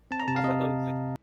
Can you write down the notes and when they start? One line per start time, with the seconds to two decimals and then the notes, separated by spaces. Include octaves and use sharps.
0.11 C4 A5
0.20 A#5
0.28 C3 A5
0.36 F5
0.44 C3 D#5